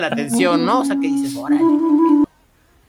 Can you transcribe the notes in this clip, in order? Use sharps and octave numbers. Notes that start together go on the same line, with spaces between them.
A#3
A#3
C#4
D4
B3
C#4
D4
E4
D4
E4
D4
E4
D4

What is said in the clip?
la atención, ¿no? O sea, que dices, órale, qué pedo.